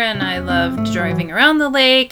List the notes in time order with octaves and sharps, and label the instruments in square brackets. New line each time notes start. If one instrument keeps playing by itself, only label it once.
[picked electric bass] C3
C#4
E2
C4
C3
G#2 A3
G#2 F#3
E3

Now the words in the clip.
And I loved driving around the lake.